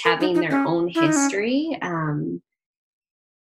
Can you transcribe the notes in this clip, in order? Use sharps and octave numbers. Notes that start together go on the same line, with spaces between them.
A#4
D#4
D#4
C#4
E4
D#4
C#4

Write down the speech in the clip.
having their own history um